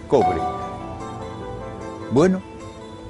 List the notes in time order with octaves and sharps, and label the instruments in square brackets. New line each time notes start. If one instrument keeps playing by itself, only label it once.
[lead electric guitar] A#2 F#3 [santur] G3 C#4 G4 [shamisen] F#5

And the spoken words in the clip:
cobre. Bueno,